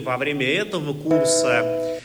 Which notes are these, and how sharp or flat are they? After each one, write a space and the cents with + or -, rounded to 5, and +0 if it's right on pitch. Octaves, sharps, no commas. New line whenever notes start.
D#4 +30 B4 +15 E5 -5